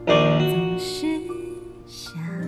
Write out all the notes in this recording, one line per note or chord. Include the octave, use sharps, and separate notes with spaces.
A#1 D#2 D#4 C5 D5 C#6
F#4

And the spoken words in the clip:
总是相